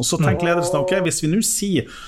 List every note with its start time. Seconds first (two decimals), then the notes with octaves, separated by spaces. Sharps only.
0.22 D3
0.38 F3
0.54 F3
0.68 F#3